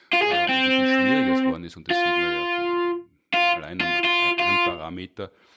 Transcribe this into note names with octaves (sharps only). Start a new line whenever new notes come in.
F4
G#4
F4
C4
F4
F4
F4
F4
F4